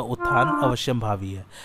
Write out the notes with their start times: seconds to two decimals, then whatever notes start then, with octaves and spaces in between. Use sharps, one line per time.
0.18 F4
0.49 D4